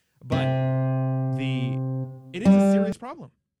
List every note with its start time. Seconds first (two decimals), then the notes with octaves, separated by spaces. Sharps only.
0.32 C3
2.45 G3